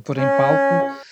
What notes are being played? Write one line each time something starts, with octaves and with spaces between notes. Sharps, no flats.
C#4